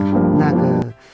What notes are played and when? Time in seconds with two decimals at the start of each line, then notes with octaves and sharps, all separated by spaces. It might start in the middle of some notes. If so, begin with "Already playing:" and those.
Already playing: G2
0.12 F3 A#3 D4 G4
0.33 G2
0.52 F3 A#3 D4 G4